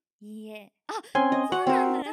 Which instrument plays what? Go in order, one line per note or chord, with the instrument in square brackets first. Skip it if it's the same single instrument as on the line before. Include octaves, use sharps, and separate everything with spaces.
[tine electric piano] C4 C#4 C6 [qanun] G#5
[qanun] D#5
[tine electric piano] F#4 [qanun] F#5
[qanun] C4 A#4